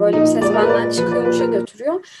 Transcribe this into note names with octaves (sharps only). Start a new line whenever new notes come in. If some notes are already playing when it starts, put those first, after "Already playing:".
Already playing: F3
A#2 D#4
G#3 D5
A#4
B4
A#2 D5
F3 B4
D5
A#2 B4
A#4